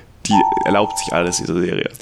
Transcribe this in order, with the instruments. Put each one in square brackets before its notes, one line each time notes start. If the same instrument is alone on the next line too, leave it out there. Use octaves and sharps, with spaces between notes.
[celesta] G5 A5 A#5